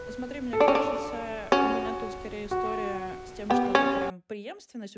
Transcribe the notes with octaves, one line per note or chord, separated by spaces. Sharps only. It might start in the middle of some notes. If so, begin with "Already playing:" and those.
Already playing: B4
A4
D4
C#4
D4
C#4 F#4
F#4
B3 G4
C#4